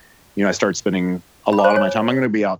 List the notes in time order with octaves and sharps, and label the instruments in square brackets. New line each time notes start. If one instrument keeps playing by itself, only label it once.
[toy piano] B5
D6
C5
G#5
C#5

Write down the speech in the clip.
you know i start spending a lot of my time i'm going to be out